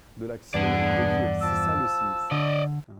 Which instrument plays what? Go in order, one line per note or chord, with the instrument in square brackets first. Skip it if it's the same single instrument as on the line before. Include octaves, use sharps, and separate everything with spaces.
[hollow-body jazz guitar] E2 G2 [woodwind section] B3 D4 G#4 [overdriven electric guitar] D5 F#5
[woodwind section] F3 A5 E6
[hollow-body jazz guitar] D3 [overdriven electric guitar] D5 D#5